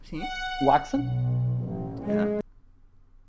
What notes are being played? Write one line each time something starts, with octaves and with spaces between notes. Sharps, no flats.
F#5
B1
A1
G#3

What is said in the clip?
Sim. o Axon, Yeah.